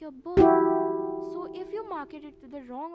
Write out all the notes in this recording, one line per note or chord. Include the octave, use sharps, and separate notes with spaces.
E4 F#4 G4